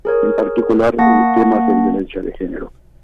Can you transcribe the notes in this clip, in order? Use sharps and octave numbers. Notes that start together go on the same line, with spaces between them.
G#4 A#4 C#5
A#3 F#5 A5 C#6 A#6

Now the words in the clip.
en particular eh, temas de violencia de género.